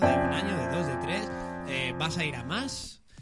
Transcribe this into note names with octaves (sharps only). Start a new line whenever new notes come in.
F2 C#4 D5 E5 G5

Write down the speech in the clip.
¿De un año, de dos, de tres? Eh, ¿Vas a ir a más?